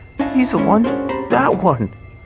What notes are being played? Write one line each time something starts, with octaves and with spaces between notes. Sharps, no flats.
C#4 D4 E4 D#5 F5 A5
B2 G#3 C#4 E4
C#4 D4 F#4 G#4 A#4 C5
C4 G4 C5 A#5 B5
F#2 A2 C3 A#3 G#4
C#2 G#2